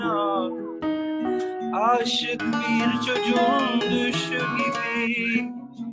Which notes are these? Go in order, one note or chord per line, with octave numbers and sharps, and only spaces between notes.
E3
D#4
F#4
G#2
D4
A#2
G#4
F4
D#5
G#4
E3
D3
C#5
A#3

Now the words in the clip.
o Aşık bir çocuğun düşü gibi.